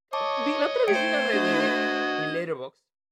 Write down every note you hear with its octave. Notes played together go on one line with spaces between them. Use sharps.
C#5 D#5 A5 C#6 D6
A3 C5 G5 G#6 C#7 D7
D4 F#4 D#5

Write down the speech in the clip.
vi, la otra vez vi una review en Letterboxd